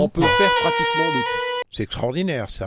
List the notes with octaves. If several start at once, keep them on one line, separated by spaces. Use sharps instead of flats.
B4
A#4
B4